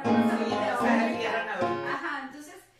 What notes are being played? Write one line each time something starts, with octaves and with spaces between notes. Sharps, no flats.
A3 A#3 C4 D#4 G#4 A4
G#3 C4
G#3 A#3 C4
F3
C#3 C#4 F4